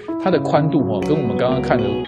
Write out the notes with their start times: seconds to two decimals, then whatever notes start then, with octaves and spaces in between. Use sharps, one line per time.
0.08 E4
0.32 C#3
0.55 C#3
0.78 F#3
1.02 F#3
1.25 B3
1.49 C#2
1.72 B2